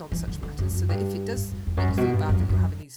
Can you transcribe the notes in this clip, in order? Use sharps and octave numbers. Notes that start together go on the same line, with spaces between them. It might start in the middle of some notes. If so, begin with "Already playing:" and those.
E3
D3
D3
F#2
F#2
G2
G2
F#2
E2
F#2
G2
B2
G2
F#2
E2
F#2